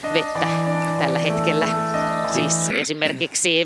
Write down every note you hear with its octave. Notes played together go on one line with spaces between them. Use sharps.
D4 D#5
E3 D5
D4 D5
E3
A3
A3
D4 D#5
E3